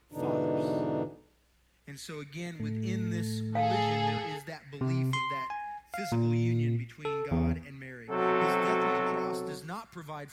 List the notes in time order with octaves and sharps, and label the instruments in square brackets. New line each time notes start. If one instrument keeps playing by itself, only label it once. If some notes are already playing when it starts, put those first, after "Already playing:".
[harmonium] G#2 B2 D3 E3 D4 D#4
[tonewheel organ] A2 A3
[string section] G#4 A4 [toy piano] F5
[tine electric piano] C3
C6
G#5
F5
A#2
A4
E2
[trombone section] B1 C3 F#3 C4 F#4 A4